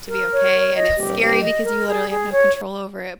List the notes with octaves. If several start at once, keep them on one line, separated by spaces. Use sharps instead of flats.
A#4
C#5
A#4
D#5
G4
G4
D#5
A#4
G#4
G#4
C#5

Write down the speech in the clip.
to be okay, and it's Totally. scary because you literally have no control over it.